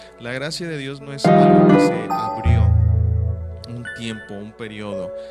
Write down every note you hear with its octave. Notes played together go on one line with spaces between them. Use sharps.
D#3 F3 G3 D#4 F5
D4 B4
G5 A5 D#6
E2 A2
F#6 A6